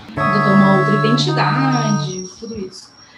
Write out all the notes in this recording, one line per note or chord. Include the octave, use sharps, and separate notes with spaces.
D3 C#5 E5 D#6
D#4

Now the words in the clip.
Adotou uma outra identidade, tudo isso.